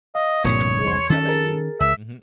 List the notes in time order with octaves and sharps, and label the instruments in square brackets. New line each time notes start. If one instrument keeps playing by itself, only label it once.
[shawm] D#5 [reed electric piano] F5
[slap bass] F1 C2 D3 [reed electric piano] G2 A#2 D#6 [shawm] C#5
[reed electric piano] E2 C6
[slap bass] D#3 C#4 [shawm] A4
[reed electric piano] G#4 A#4 A6
[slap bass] C#2 [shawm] E5